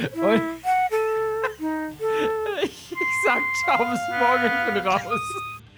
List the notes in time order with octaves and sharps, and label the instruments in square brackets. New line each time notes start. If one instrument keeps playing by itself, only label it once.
[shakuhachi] E4
F#5
A4
D#4
A4
[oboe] C6
[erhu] F5
[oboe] B3
D#6